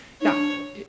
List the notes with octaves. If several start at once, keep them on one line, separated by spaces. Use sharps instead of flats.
D4 D#4 C#5